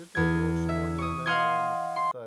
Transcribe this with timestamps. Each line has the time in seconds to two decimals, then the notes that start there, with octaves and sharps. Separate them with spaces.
0.15 E2 G#6
0.69 E5
0.98 C#6 D#6
1.26 D#5 F5 F#5 C6 D#6 G#6
1.96 C6